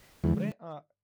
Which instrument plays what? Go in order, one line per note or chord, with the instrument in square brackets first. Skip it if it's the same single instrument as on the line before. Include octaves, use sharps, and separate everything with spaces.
[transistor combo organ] E2 [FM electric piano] D3 F3 G#3